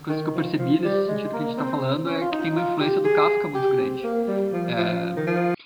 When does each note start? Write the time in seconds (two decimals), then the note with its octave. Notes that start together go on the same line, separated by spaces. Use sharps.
0.09 D#3
0.35 F3
0.58 F3
0.84 G3
1.08 G#3
1.33 A#3
1.57 C4
2.06 C#4
2.21 F4
2.32 D#4
2.56 F4
2.80 G4
3.05 G#4
3.55 G4
3.79 C4
4.04 A#3
4.28 G3
4.53 F3
4.77 F3
5.03 F3
5.17 D#3
5.27 F3